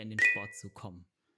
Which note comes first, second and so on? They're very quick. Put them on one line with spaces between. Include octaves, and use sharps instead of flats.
A#6 B6 D#7